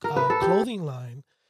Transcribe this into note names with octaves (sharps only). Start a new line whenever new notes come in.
A#4
B4
A4
G4